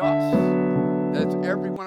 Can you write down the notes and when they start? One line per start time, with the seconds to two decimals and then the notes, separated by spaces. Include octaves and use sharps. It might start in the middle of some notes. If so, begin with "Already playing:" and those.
Already playing: D3 E5
0.33 F#3 B3
0.76 D3
1.19 F#3 B3